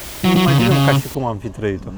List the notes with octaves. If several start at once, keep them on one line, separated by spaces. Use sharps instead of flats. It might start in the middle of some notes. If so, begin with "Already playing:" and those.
F#3
F#3
C#3
A#2
C#3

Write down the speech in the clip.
ne imaginăm ca și cum am fi trăit-o.